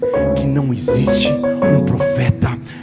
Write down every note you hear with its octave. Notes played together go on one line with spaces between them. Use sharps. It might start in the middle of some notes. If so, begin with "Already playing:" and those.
B4
D2 C#3 G#3 C#5
C#2 B2 G#3 B4
C#5
D5
C#5
F#2 C#3 F#3 A3 C#5
C#5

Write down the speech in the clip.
que não existe um profeta